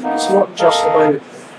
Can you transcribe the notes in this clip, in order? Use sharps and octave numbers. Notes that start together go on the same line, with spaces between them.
A#3 B3 D#4
A4 A#4 D#5 F5